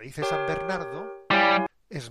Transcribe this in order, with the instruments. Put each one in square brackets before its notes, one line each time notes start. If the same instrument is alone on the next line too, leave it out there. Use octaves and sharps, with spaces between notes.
[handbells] G4 A#4 C#5 G5
[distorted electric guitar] G3 [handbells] E4 G4 C#5 F5 G#5